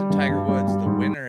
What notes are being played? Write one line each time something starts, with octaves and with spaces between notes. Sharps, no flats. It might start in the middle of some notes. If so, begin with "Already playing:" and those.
Already playing: G3
G2
G2
G3
G3
G#2